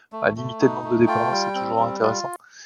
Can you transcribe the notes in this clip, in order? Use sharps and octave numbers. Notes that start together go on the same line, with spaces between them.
A3
A3
D#4
A3
F4 G5
G3
C4
G3
F4